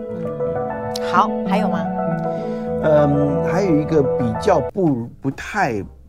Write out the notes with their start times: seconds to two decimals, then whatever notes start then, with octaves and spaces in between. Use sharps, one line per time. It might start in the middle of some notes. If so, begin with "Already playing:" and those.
Already playing: A3 B4 E5
0.25 A2 D5
0.40 B4 E5
0.54 A2 D5 F#5
0.70 E5 A5
0.85 A2
1.16 A3
1.46 F#3 E5
1.59 F#5
1.72 A2 E5
1.85 F#5
1.98 E5
2.07 E3 F#5
2.25 B4 E5
2.38 A3
2.67 E2
2.83 E5 A5
2.98 E2 D5 F#5
3.14 B4 E5
3.28 E3 B4 E5
3.49 D5
3.58 E2
3.69 B4
3.89 E2 D5
4.04 B4 E5
4.19 E2 D5 F#5
4.35 E5 A5